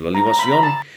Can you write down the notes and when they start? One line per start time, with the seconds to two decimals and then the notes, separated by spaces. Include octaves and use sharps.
0.15 A#5
0.26 A#5
0.39 B5
0.51 A#5
0.63 A5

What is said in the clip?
La libación